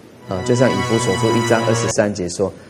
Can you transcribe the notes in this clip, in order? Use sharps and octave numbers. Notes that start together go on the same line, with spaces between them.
B2 B5
C#6
A#2 B5
B5
A#2 C#5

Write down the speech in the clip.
啊，就像以弗所书一章二十三节说，